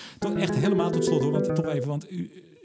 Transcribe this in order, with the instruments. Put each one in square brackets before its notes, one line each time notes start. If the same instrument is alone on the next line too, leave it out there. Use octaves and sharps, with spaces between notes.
[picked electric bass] G#3 [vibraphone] F4
[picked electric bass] E3
[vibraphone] F#4
[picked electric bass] G#3
[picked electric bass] G#3 [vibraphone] G4
[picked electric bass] E3 [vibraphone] A4
[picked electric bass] B3
[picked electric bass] B3 [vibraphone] B4
[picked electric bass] B3
[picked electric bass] G3 [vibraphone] B4
[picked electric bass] D#3
D#3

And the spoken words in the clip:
Okay. Echt helemaal tot slot hoor, want toch even, want u,